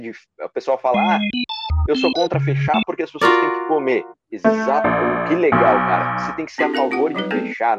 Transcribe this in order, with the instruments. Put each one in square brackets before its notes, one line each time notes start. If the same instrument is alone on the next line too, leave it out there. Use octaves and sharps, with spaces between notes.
[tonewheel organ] G#3
B3
A5
D#2
C4
B4
C#3
A3
[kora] F4 F#4 A#4 D5
[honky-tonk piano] A3
A#1
B1
[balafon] C4 D4 E4 F#4 G4 A4
C4 A#4 F5 A5
C4 F4 G4 F#5
F#3 G3 D#4 B4
A3 B3 C4 G#4 A4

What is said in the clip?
de a pessoa falar, ah, eu sou contra fechar porque as pessoas têm que comer. Exato, que legal, cara. Você tem que ser a favor de fechar,